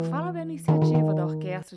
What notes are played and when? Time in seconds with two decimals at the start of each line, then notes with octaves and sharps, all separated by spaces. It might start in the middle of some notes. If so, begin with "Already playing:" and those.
Already playing: E3
0.68 D#3
0.82 D#3
0.95 D#3